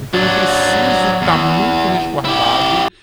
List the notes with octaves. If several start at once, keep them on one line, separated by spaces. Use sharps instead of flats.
F#3 D4
E2
E4 G4